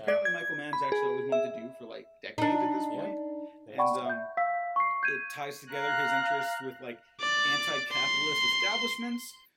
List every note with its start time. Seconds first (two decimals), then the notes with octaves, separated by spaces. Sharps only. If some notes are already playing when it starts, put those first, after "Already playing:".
0.08 D5
0.25 G#6
0.73 B5
0.92 G#4
1.32 E5
2.38 D4 D#4
3.78 D5 F#5 G5 B5 C#6
4.06 E5 G6
4.37 F5 E6 B6
4.76 C#6 C7
5.03 G6 G#6 D#7
5.73 F5 A#5 F#6
7.20 D5 D6
7.92 C6